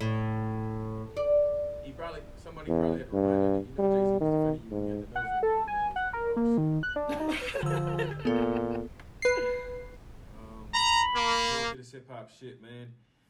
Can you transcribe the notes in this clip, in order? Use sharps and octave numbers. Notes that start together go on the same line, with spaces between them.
A2
D5
E2
G2
G3
D#3
G#2
F#5
A4
G#5
F#5
A#4
A#3
D#3
F#6
D4
D#4
D3 F3 E6
A#2 B3 A4
B4 C7
A#5 B5
A#3